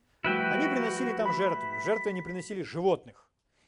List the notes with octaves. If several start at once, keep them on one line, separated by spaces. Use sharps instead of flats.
F3 G3 A3 E4 F#4 B4 G5
F#4 B5 B6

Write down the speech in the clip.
Они приносили там жертвы. Жертвы они приносили животных.